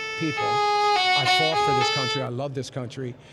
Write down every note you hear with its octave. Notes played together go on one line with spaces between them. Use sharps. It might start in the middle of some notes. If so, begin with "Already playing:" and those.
Already playing: A4
G#4
F#4
F#4
G#4
A4